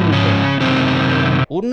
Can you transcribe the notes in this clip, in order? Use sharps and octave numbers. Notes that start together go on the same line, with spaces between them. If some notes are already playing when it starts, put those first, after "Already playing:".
Already playing: G#2 F3
C#3 C#4
F#2 C3 D#3 C4